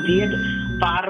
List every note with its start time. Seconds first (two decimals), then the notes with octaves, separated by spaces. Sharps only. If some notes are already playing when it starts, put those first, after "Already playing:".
Already playing: G6
0.09 B1 A#2 G3 C4
0.66 B1 A#2 F#3